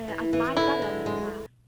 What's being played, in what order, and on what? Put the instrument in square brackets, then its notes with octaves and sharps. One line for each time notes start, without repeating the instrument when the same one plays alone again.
[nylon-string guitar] E3
E3
[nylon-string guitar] D3 [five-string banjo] E4
[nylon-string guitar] G#3
G#3